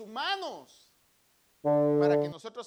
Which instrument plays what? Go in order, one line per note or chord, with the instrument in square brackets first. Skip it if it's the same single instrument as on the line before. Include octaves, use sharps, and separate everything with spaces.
[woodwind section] D3